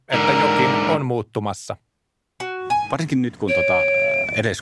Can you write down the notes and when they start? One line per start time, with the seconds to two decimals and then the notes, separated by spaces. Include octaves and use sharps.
0.13 G#2 D3 A#4
2.40 F#4
2.70 G#5
3.48 C#5 D7